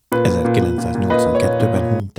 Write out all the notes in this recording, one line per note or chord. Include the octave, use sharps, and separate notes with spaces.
A#2 B4
A#2
A#2
A#2
A#2
A#2
A#2 B4 D#5
A#2
C#5
A#2
A#2
A#2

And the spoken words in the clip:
1982-ben hunyt